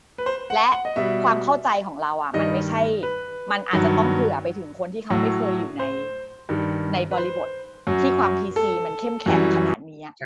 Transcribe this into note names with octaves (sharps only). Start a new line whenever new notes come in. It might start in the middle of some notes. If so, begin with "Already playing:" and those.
B4
C5
F#5
F#5
D#5
B2 G3 E5
G2 D#3 G3 D#5
B4
G2 D#3 F#3
A2 F#3
C5
G2 D#3 G3
B4
C5
F#2 F#3
A4
F#2 E3 G3